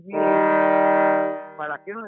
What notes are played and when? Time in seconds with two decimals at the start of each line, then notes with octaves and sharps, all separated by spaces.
0.14 D#3 G3